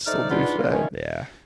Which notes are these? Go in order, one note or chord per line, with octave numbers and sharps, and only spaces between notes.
A3 D#4 C5 D5 F6
E2 D4 D#4 F4 F#5 B5
A#3
D#3 A3 C#4